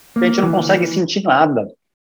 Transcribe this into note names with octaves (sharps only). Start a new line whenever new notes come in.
A#3
E3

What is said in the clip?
Que a gente não consegue sentir nada.